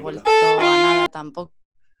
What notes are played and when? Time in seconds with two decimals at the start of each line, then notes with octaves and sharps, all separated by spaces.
0.26 A4
0.60 F4